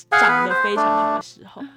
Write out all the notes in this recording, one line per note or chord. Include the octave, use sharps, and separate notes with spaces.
G#4 F5 F#5 G#5
B3 B4
C5
A3 D4